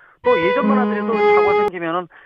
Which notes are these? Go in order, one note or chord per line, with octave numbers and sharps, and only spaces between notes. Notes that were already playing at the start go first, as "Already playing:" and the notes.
B4
G#3
G#4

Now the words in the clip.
또 예전만 하더라도 사고 생기면은